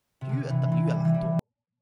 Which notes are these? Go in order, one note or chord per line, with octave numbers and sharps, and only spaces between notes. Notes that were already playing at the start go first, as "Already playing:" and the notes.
C3
D3
E3
E3
G3
E3
G3